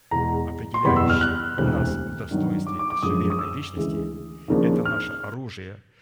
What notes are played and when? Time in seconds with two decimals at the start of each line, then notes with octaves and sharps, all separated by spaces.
0.11 E2 B2 G#3 A#5
0.74 C6
0.84 F#1 E2 B2 G3 B3 B5
0.96 E6
1.10 F6
1.21 F#6
1.58 E1 D2 C3 E3 F#6
2.31 G2 D#3 F#3
2.67 D6
2.79 D6
2.90 D6
3.03 F#2 D3 F3 G#3 D#6
3.30 D#6
3.39 E6
3.76 D2 C#3 E3 G#3
4.48 D#2 C#3 F3 A#3 D4
4.85 F6